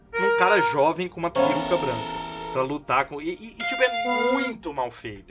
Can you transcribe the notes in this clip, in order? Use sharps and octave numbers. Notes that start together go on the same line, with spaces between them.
A#4
E3 B3 C#4 A4 A#4 C5 F5
F5
B3